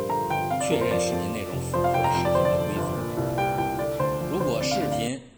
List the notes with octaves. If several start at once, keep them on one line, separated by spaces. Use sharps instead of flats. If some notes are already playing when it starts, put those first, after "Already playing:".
Already playing: A#1 G2 G3 A#4 C5
D3 A#5
G1 G5
C3 F5
D5
F2 A#4
C5
F3 D5
F2
F2
F1
F3 C5
F5
F1 G5
A#5
F2 G5
D5
G1 C5
D5
D3
G1
A#2
C2
G3 G5
C2 G5
D3 D5
D2 C5
F3
D2 C5
C3 D5
F5
D2 D5
F5